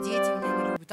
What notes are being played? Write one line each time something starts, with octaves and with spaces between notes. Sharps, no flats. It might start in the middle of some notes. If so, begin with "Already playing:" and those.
Already playing: G3 C4 G4
D5
G3 B3 D4 F4 C5